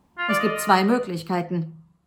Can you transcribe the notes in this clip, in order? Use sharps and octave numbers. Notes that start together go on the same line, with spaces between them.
F4
D5
D#5